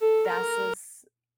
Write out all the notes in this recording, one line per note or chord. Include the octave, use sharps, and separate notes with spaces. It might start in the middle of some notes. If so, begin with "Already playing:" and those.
Already playing: A4
A#4